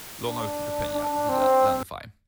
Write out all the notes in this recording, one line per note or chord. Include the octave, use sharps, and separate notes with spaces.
D4
D4
C4